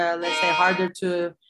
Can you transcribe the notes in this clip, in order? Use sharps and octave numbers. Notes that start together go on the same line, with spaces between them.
D#4 A#4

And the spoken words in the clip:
let's say harder to